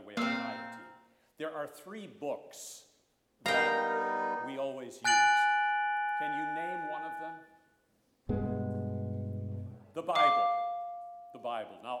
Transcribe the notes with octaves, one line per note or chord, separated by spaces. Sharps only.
A#2 A#3 C4 F5 E6
G3 B3 D#4 A#4 F5 G5 A#5
G#5 F#6 A6 D7 F#7
G2 B2 G#3 B3
F5 D6